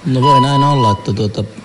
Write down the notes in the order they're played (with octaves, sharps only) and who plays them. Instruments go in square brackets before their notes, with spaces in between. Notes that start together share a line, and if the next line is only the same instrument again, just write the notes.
[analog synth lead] B5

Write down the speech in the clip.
No voi näin olla, että tuota,